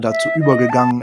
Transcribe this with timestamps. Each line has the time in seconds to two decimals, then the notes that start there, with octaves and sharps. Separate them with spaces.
0.10 E5
0.40 D#5
0.69 A5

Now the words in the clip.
dazu übergegangen